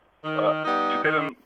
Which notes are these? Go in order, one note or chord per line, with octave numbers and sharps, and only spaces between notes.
D#3
G3 B3 D#4
D#3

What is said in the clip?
eh, če, tebe,